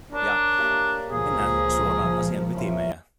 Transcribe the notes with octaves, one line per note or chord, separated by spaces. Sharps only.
D4 A#4 C#5
A#3 G4
C#2 A#2 F3 A#3 G#4
A#5
C#4 E4 F4